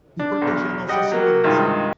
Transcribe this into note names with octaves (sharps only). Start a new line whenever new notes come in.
D4
B1 E2
G3 D#5 F#5 G5
F#3 A#3
G2 C3 D#3 G#3 D#4 F4